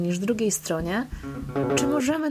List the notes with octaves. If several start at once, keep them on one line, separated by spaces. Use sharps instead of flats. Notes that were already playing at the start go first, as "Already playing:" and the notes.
Already playing: D#3
D#3
D#3
C#3
B2
C#3
B2
C#3
B2
C#3
B2